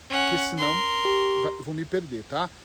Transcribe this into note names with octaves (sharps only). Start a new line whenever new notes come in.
C#4 F#5
A#4 C6
G4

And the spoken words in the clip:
porque senão vou me perder, tá?